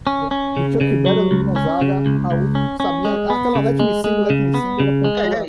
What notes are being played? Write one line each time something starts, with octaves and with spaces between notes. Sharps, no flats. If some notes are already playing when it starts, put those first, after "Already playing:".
C#4
C#4
C#3
C#3
F#3
C#2
C#4
C#3
C#2
C#2
C#4
C#4
G#3
B3
C#3
G#3
G#3
C#3
B3
C#3
G#3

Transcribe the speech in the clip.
De Chuck É. Berry, Luiz Gonzaga, Raul sabia. Aquela Let Me Sing, Let Me Sing, ela pontua. É,